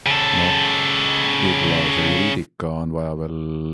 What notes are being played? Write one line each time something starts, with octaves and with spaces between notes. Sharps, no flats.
C#3 A4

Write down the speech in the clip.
noh, võib-olla see juriidika on vaja veel